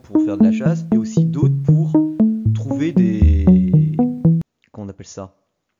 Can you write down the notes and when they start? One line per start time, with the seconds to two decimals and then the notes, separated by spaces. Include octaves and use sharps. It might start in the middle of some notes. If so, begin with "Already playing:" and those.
0.15 D#4
0.40 A3
0.66 E3
0.92 A3
1.17 E3
1.43 C#3
1.69 D#3
1.95 D#4
2.20 A3
2.46 A2
2.71 C#4
2.97 F#3
3.22 D#2
3.47 F#3
3.74 D#3
3.99 B3
4.25 E3